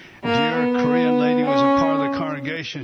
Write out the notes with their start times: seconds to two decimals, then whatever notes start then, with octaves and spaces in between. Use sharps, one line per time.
0.24 A#3
0.54 B3
1.45 C#4